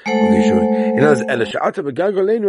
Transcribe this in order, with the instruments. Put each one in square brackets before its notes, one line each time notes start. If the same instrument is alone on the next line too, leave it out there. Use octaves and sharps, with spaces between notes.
[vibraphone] G#3 A3 A4 C5 F#5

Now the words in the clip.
of these showing. In other words,